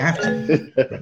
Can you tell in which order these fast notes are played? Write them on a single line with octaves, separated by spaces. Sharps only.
G#4 A3 B4